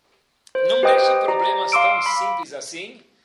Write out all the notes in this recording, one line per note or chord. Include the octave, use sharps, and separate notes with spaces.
C5
G4 B4 C5 D#5 G5 D#6
G4 D5 A#5
F5 C6 D6 E6 D7
B5